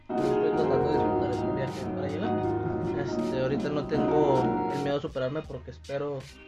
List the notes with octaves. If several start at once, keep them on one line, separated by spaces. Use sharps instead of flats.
C2 A#2 F3 D#4 F#4
F4 G#4
F4 G#4
D#4 F#4
F1 F2 D#3 F#4 A#4
G#4 C5
F#4 A#4
F4 G#4
G#1 G#2 F#3 D#4 F#4
F4
C2 C3 D#3 F#3 D#4
G#1 G#2 F#3
G#1 G#2 D#3 D#4 F#4
F4
A#1 A#2 F#3 D#4
F4
A#1 A#2 F#3 D#4
C#2 C3 F#3
C#2 C3 F3 D#4 F#4
F#4 A#4
F4 G#4
A#1 G#2 F#3 F#4 A#4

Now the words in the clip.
Por eso estoy tratando de disfrutar este viaje para llegar. Este, ahorita no tengo el miedo a superarme porque espero